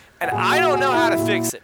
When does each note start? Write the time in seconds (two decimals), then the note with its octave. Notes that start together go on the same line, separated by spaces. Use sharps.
0.23 F#5
0.31 A#2 F#3 G#4 G#5
0.52 F#4 F#5
0.73 G#4 G#5
0.93 E4 E5
1.13 A#2 F#3